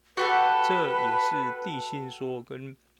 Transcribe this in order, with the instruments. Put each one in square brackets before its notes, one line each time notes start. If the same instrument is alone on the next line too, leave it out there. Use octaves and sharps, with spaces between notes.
[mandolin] F#4 G4 A4 [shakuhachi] B4